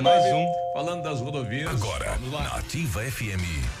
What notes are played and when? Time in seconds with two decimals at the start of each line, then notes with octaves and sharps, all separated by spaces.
0.05 C5 F5 G7